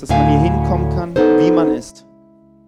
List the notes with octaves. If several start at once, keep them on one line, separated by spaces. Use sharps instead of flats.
D2 A2 E4 E5 F5 G#5
B3 D#4 A4 C5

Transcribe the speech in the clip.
dass man hier hinkommen kann, wie man ist.